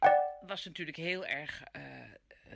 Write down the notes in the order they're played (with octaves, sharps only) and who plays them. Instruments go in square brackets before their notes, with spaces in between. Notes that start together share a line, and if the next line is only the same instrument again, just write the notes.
[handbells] D5 F#5 G5